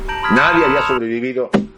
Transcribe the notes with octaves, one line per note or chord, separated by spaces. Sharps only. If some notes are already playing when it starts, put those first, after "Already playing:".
A5 A#5 G6 A#6 D7 F#7
B5 C6 D#6 F6 G#6 B6
A5 C6 G6 C#7 E7 F#7
A#5
A#5 C6 D#6 E6 B6 E7
F7